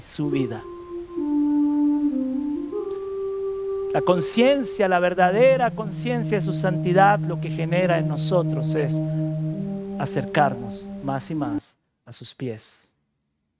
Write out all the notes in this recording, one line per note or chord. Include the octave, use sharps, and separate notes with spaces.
F4
G4
F4
D4
D4
C4
D4
F4
G#4
G4
F3
D#3
F3
D#3
D#3
F3
D#3
G3
D#4
D4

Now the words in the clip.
su vida. La conciencia, la verdadera conciencia de su santidad, lo que genera en nosotros es acercarnos más y más a sus pies.